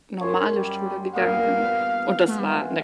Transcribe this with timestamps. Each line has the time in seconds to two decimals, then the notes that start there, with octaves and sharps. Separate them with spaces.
0.21 F#2 C#5 C6
0.56 G3
1.16 G2 A#2 B3 F5
1.62 B4
2.49 E3 F4